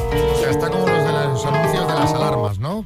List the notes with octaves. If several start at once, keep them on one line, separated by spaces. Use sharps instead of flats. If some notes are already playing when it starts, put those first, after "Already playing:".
Already playing: F#3 A#3
D3 A#4
F#3 A#3
D3
F#3 A#3
A2 G#4
F3 A3
A2
F3 A3
G#4
D#3 G4
F#4
G#3
E4
D#3 D4 D#4
G#3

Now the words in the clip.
Sea, está como los de los anuncios de las alarmas, ¿no?